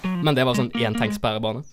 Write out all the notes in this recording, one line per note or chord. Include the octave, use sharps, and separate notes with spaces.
F#3
F3
G#3
A#3
A#3
G#3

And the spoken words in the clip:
men det var sånn én tanks per bane.